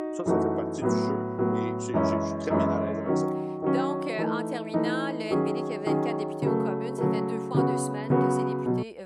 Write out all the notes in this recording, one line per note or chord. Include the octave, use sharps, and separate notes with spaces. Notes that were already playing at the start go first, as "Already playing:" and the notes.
Already playing: D#4 F#4
F#2 E3 A3 D#4 F#4
A2 F#3 B3
A2 F#3 B3
F#2 E3 G#3 C#4 E4
F#2 E3 G#3 C#4 E4
D#3 F#3 C#4
D#3 F#3 C#4
E3 A3 D#4
E3 A3 D#4
D#3 F#3 C#4 G#4
D#3 F#3 C#4 G#4
C#3 F#3 A3
C#3 F#3 A3
C#3 F#3 B3 F#4
C#3 F#3 B3 F#4
B2 F#3